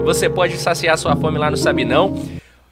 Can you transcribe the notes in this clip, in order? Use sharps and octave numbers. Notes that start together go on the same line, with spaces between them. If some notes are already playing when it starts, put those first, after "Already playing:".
Already playing: D2 C3 F3 G#4 A#4
F1 E2 C#3
G4 A4
D#4 F4
C#4 D#4
C#4 D#4